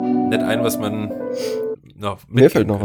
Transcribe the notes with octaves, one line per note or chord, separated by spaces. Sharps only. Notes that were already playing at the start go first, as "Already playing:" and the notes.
Already playing: B2 F#3 B3 D4 F#5
F#5
E5
E5
D5
C5
B4
A4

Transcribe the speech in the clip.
äh, nicht ein, was man noch Mir fällt noch kann.